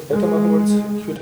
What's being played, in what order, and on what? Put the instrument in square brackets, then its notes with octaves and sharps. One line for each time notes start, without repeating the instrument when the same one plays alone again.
[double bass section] G#3